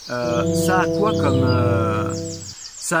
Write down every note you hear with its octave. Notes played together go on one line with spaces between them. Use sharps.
G1 E3 F3
G2 A#2 C#3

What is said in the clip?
euh, ça a quoi comme ça